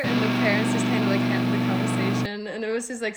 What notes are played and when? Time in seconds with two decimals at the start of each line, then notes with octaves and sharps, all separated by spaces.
0.04 B2 G3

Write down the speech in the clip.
And the parents just kind of like handled the conversation and it was just like